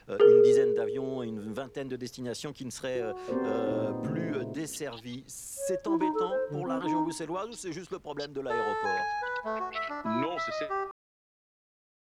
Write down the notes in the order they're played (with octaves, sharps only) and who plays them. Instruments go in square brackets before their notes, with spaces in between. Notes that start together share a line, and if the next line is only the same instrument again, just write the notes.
[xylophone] G#4 A#4
[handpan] F#4
B3 C4 G4 A#4 C5 D5
A#2 D#4
C#3 A3
[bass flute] C#5
E4
D#4
A4
C5
D3
C4
D#4
[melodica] A4
G#5
B4
A3
F#4
E5
D4
E4
E5
D#5
G4